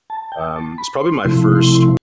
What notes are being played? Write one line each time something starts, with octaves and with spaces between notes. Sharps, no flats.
A5
G5
A5
B5
C6
C3 F3 A3 E4 C6
C6
C6